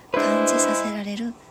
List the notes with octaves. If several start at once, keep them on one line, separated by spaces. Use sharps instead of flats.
G#3 D4 E4 B4 C5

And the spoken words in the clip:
感じさせられる